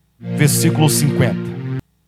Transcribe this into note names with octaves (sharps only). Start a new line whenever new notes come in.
A#2 F3 A#3
C3